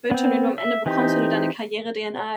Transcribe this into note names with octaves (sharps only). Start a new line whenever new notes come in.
B3 C4
E5
E3 C4 D#4 G4